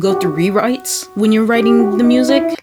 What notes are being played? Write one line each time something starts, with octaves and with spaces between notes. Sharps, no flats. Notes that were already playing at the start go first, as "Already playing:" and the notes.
G4
F#4
G4
F#4
D#4
E4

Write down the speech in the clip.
go through rewrites when you're writing the music?